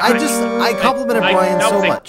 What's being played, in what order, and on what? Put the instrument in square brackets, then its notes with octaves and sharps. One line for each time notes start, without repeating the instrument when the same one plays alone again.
[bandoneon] G3 C#6 D6 [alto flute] A#3
[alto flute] C#5
[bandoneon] F3 G3 D4